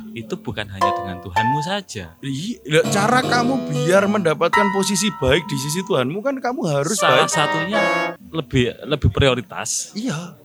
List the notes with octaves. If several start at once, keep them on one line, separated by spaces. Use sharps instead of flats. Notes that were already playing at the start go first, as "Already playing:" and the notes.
F4 B4 C5 D5
A4 G5 A5
D2 G#2 C#3 A3 A#4
D#2 G#2 D#3 F3
E2
B3
A2
A#5 B5 E6 A#6 B6
D5
G#2 G3 D#4 A#5
E3 F3 C#4 D#4 C#5